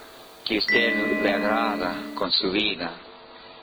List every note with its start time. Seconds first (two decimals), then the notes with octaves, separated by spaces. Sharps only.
0.68 G#3 A3 D4 B6